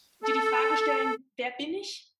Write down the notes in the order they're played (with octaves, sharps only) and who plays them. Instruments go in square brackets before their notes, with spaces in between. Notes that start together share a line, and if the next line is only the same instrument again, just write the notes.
[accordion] A4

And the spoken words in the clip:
dir die Frage stellen, wer bin ich?